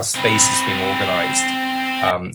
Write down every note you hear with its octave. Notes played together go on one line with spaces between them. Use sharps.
C4 B4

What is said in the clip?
space is being organized um,